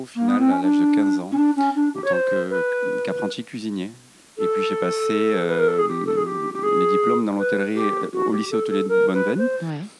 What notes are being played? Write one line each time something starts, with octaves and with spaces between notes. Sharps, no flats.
A#3
B3
C4
C#4
D4
C#4
D4
C#4
D4
G4
C#5
C5
B4
A4
B4
A#4
A4
G#4
G4
A4
G#4
G4
G4
G#4
B4
G4
F#4
G4
A4
A4
A#4
B4
C5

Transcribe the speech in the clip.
au final, à l'âge de 15 ans, en tant qu'apprenti cuisinier. Et puis j'ai passé euh, les diplômes dans l'hôtellerie au lycée hôtelier de Bonneveine. Ouais.